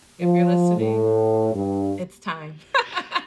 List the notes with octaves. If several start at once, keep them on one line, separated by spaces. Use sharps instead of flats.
F3
A2
G2